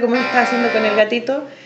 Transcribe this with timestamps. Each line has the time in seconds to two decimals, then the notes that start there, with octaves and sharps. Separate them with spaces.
0.15 G3 C4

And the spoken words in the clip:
como estás haciendo con el gatito.